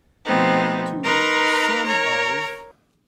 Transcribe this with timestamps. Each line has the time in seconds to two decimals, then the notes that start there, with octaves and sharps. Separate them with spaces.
0.24 B2 F3 A3 B3 C4 D#4
1.04 D#4 A#4 B4 A#5 C6
1.84 A#4 C#5 A#5